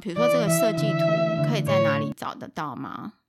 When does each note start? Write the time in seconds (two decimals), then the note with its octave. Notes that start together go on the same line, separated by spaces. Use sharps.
0.16 E3 D5
0.47 E3 E5
0.76 D3 E5
1.07 A3
1.38 D3
1.66 A2 C#5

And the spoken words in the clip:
比如说这个设计图，可以在哪里找得到吗？